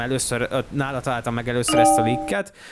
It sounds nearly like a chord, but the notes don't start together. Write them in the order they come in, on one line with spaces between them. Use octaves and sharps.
D#4 D5 G5